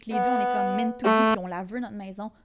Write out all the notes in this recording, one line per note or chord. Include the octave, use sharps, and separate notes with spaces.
B3
A3